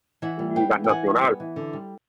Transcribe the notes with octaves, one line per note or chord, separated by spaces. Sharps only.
E3 E5 F#5
G3
B3 F5 G5
E3
G5
E3 F#5 G#5
G3
B3
E3
D3
G3